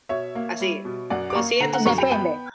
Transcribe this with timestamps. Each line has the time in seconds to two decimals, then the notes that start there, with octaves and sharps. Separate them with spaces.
0.09 B2 C#5 E5
0.35 A#3
0.60 G3
0.85 B2
1.10 F#2 D5 F#5
1.30 D6
1.35 A#3 A#5 C#6
1.60 D3 F#5 A#5
1.73 F#5 A#5
1.86 F#2 A#5 C#6
1.98 G5 B5
2.10 B3 G5 B5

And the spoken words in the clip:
Así, Consigue tu, Depende.